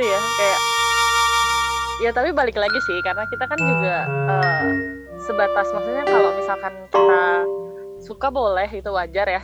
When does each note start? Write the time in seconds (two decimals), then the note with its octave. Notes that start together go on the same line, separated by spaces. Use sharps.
0.02 A#4 D6
2.68 F6 F#6
3.58 E3 E7
4.04 C#3
4.43 A#6
4.59 F#2
5.08 F4 D5
6.07 G4
6.94 G4 D5 F5 A#5 C6 C#6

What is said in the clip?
ya kayak ya tapi balik lagi sih karena kita kan juga uh, sebatas maksudnya kalau misalkan kita suka boleh itu wajar ya